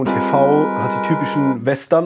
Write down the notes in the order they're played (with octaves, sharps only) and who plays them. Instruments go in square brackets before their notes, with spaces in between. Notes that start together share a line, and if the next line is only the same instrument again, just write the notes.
[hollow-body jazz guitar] G3 C4 F4 [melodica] G#3 A#4 B4